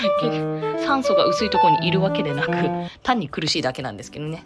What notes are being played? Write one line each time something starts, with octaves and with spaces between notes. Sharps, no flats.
D5
D#3
A4
E4
D5
B4
A5
E3
D4
B4
F3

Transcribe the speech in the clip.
酸素が薄いとこにいるわけでなく単に苦しいだけなんですけどね。